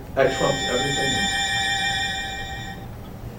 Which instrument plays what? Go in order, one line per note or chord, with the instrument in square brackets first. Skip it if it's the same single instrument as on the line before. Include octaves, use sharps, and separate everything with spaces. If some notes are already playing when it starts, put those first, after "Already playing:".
[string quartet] G5 A6 A#6